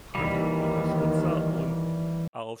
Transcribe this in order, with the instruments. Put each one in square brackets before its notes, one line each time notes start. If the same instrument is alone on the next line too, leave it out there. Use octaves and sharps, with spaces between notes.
[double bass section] D#2 D#3 [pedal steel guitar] E3 G3